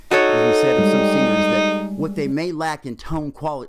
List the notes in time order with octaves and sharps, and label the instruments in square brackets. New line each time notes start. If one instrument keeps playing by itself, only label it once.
[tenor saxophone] D#4 [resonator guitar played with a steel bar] F#4 A4 C#5
[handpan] G3 G#3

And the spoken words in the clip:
it has been said of some singers that what they may lack in tone, quali-